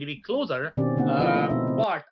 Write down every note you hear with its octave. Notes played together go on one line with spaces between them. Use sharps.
B2 D#3 C4 C#4 G4 D5
D3 A#3 C4 D#4 F#5
F3 E4 F4 A4 B4 D#5
A3 F4 D#5
B2 C4 D#4 E5
C#3 C4